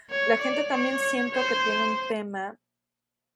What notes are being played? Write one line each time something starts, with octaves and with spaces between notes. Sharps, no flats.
C#5
D5
C#5
C5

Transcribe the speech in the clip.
La gente también siento que tiene un tema